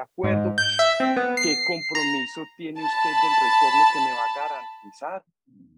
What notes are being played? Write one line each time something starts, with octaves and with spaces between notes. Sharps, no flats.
G#2
G6
E5
C4
B3
C7
A#5
A5 B5